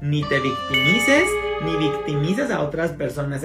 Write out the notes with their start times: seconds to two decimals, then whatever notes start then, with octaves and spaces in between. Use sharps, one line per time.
0.23 D5
0.74 G#4 C#7 F#7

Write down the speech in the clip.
ni te victimices ni victimices a otras personas.